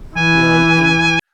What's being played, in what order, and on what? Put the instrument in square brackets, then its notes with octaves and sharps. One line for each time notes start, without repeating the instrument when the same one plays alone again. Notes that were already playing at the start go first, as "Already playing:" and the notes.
[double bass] E3 [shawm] G#5